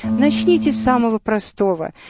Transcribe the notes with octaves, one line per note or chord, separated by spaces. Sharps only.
A2